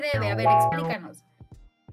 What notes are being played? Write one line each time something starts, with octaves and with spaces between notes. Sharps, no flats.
A2
G#2
A2
A#2 G4 C5 E5 G#5 C#6
E3